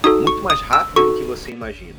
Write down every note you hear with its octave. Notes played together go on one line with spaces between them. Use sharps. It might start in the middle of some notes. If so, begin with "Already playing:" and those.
D#4 F#4 A4 D#6
C#6
D#6
E6
D#4 F#4 A4 C#6